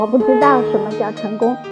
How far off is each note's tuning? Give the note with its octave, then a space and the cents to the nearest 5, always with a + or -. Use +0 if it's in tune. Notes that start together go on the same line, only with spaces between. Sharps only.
A4 -45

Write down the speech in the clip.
我不知道什么叫成功，